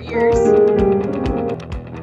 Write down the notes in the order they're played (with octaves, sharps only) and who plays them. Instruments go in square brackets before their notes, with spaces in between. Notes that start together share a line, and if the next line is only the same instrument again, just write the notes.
[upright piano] A#3 A#4
G4
G#3 G#4
G#4
G3 G4
C#4
C4
A#3